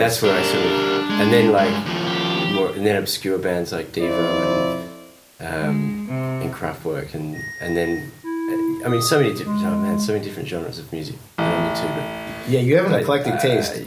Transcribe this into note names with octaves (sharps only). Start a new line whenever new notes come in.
G3 D4 A#4
G#3
G2 G#3
D#2 F3
G4
F2 E4 C5 D5
G#3
C3
A#6
E4
D#6
G#3
A1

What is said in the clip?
that's where I sort of and then like more and then obscure bands like Devo and um and Kraftwerk and and then I mean so many different oh man so many different genres of music that I'm into but yeah. You have an But, eclectic uh, taste.